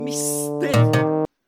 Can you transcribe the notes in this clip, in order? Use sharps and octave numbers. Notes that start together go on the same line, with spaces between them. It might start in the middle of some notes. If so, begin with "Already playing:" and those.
Already playing: D3
A#2 D#3
C3